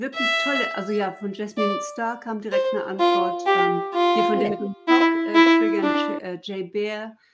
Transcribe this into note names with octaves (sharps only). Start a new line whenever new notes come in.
E5
D5
C5
F4
G4
F4
E4
E4
D4